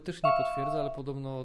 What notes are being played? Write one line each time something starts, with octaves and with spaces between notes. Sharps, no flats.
E5 F5 C#6